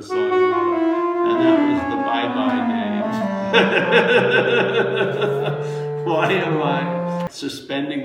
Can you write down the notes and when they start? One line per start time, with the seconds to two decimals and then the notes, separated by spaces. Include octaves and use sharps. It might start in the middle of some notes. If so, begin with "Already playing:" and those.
0.10 F#4
0.31 F#4
0.52 F4
0.73 E4
0.93 F4
1.14 F4
1.36 E4
1.56 D4
1.77 C#4
1.97 C#4
2.29 B3
2.39 C4
2.48 B3
2.60 A#3
2.81 G#3
3.01 A3
3.22 G3
3.53 F#3
3.63 G3
3.72 F#3
3.84 F3
4.15 C3
4.32 C3
5.09 C#3
5.40 D3
6.34 D#3
6.50 D#3
6.65 F3
6.80 F3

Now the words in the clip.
selling water. And that was the bye-bye day. Why am I suspending